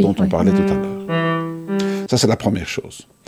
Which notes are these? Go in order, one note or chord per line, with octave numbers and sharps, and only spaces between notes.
G3
E3
G3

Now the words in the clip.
dont on parlait tout à l'heure. Ça, c'est la première chose.